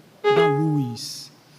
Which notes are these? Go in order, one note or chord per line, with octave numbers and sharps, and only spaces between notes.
G#4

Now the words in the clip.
da luz.